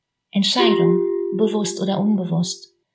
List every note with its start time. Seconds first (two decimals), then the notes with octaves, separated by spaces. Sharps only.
0.58 F4 G4